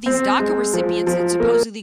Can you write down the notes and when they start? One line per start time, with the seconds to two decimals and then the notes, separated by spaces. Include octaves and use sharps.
0.06 C4
0.39 G#3
0.73 F3
1.07 F3
1.40 A#3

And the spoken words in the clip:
these DACA recipients that supposedly